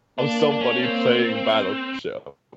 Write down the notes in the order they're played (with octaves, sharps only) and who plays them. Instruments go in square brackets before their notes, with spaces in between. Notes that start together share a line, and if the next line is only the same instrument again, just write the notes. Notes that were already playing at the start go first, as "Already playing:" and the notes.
[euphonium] A#3 [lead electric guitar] D4
[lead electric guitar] D4
D4
C#4
[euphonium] A#3 [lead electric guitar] C4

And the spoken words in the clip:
of somebody playing Battleship.